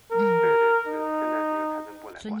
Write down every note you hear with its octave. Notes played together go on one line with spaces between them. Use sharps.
A#4
D#4